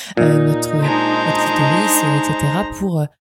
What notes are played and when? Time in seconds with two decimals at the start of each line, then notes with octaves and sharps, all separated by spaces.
0.17 A#2 D#4
0.82 G#3 D4 C5 A#5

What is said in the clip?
euh, notre, notre clitoris, etc., pour